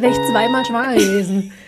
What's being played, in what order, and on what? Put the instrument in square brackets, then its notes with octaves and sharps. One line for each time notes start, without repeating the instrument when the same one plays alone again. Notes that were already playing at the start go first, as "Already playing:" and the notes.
[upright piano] C#3 B4 [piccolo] A#5
[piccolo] F#6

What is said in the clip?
wäre ich zweimal schwanger gewesen